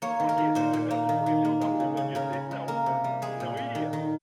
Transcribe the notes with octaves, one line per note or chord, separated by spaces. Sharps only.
A#3 C#5
D#3
A#4
D#3
A#2 C5
A#2
A#3
D#3
D#3
A#3
G#3
C#3
C#3
C#3 A#4
C#3
G#3
A#3 A#4
C3
G3
G#3 G#4
A#2
A#2
D#3
D#3